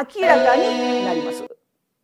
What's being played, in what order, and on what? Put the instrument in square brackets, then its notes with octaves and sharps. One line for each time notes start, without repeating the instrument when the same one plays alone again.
[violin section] B3 D#4 [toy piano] C5 E5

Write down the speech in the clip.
明らかになります。